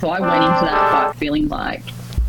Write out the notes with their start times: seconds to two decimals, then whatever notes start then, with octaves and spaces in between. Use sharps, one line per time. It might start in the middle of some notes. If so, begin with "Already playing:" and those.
0.21 C4 D4
0.71 G3 G#3 D4 G4 A4